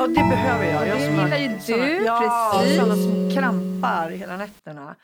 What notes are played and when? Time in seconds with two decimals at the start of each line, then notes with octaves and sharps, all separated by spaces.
0.17 G2 A#2 D3 F#3 E5 G#5 A#5
2.51 G#2 F#3 A#4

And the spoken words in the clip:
Och det behöver jag. Och jag det som har- gillar ju såna, du, ja, precis. sådana som krampar hela nätterna.